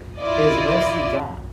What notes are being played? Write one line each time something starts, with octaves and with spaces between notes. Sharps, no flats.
E4 F4 D5 D#5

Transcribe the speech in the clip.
is mostly gone.